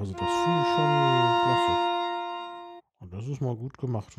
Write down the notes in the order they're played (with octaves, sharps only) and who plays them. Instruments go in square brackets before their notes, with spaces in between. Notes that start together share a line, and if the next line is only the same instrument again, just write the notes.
[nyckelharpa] F4 A#5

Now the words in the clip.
Also das finde ich schon klasse. Und das ist mal gut gemacht.